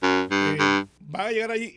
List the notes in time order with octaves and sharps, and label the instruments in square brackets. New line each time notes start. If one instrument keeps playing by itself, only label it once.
[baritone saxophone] F#2
G2
G2